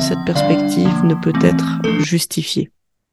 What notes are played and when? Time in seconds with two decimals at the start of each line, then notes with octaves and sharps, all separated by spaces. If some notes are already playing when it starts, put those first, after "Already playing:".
Already playing: D3 F3 C4 E5
0.35 D3 G3 D4 D5 F5
0.85 D3 F3 A#3
1.34 E3 A3 C4
1.84 F3 A3 D4 A4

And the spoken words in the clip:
cette perspective ne peut être justifiée.